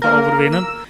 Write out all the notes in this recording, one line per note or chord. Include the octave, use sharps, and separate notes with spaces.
A#3 A#4
E6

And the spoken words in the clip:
te overwinnen,